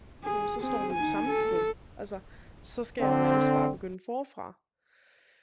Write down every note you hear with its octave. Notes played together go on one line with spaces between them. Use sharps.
G#4
C4 G#4
D#4 G#5
A4
D3 C4